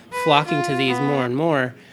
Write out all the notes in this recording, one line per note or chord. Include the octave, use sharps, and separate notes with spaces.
B4
F4
B3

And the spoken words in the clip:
flocking to these more and more.